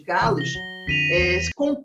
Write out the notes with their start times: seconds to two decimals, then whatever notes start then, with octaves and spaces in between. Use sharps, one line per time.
0.22 C3 E3 F3
0.38 A#6 G7
0.55 F#3
0.87 F2 D3 B6 D#7 F7
1.18 E2 B3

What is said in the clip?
galos, é,